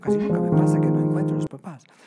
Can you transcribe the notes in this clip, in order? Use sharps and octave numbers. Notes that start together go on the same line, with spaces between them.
G#3
F3
D#3